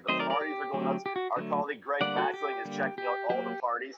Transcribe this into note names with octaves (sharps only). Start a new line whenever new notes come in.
D#3 F#3 A3 C4 C5 D#5
A#4 D5
A#4 D5
G4
D3 F#3 A3 C4
G4
F#4
D3 F#3 A3
D3 G3 A#3 D5 F#5
F#4 A4
G4
D3 G3 A#3
G4
F#3 A#3 G4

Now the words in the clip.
The parties are going nuts. Our colleague Greg Mackling is checking out all the parties.